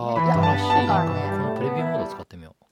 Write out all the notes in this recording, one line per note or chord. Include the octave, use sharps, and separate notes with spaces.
E3 B5
G2
A5
B3
G2 A5
E3
G2
G3
A2
B3
E4
G3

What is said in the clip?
あー新しいねもこのプレビューモードを使ってみよう。